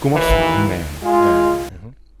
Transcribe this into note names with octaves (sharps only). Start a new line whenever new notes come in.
D#2 E3
G#3 F4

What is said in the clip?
고맙습니다. 네. 네.